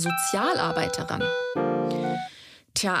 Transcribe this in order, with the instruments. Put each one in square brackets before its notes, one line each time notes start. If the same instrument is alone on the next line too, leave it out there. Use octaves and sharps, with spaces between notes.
[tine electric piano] G5 E6
[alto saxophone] B4
B4
[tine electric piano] D3 F3 A#3 [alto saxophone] G3
[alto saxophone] F#5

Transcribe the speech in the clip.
Sozialarbeiterin. Tja,